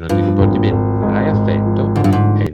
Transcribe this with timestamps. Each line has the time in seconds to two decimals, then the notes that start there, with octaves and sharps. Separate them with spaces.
0.09 G2 F3
0.40 G#1
0.71 G#1
1.03 G#2
1.33 G#2
1.65 F3
1.96 G#2 D3
2.04 G2
2.13 G#2